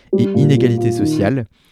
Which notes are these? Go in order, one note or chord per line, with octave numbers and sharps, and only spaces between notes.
G3
A#2
F4
F4
D#3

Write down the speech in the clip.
et inégalité sociale,